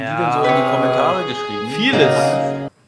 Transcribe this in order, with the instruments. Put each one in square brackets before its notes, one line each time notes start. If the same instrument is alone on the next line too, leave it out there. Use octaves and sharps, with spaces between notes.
[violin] G#4 [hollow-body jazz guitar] B4 C#5
[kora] C#3 [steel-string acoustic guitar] F#3 A#3 D#4